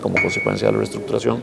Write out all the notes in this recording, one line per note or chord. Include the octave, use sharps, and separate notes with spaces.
C#7